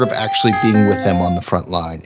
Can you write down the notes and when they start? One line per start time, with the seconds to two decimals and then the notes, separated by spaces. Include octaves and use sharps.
0.02 E5
0.25 G5
0.53 G#4
0.74 C4 G5
1.02 F5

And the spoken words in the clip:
of actually being with them on the front line.